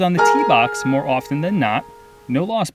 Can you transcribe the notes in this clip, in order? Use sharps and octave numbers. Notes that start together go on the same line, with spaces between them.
G#4 A#4 G#5 A#5 F6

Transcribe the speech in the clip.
on the tee box more often than not, no lost